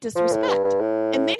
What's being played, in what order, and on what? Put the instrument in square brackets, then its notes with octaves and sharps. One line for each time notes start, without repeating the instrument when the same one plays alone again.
[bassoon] F3
A2
G2
G2
A2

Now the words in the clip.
disrespect. And then